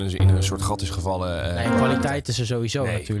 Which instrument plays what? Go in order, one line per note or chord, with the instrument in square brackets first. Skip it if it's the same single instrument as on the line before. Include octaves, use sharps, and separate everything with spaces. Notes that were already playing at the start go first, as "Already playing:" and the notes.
[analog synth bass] G2
[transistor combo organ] A#3 C4